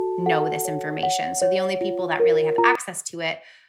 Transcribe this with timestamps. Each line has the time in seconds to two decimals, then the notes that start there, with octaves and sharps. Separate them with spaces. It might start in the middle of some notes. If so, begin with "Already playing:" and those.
Already playing: F#4 A4 A5
0.26 A4 F#5
0.65 C#5
1.03 C#5 F#5
1.42 C#5
1.81 F4
2.20 A#4
2.58 F4 A#5